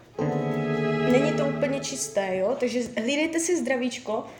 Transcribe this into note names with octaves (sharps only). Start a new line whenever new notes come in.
D#2 D3 B3 C4 G#4 A4 E5